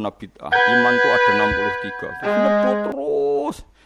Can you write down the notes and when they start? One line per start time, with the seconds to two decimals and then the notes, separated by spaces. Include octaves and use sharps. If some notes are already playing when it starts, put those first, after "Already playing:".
0.52 B4 F#5 G6 G#6
2.22 G#3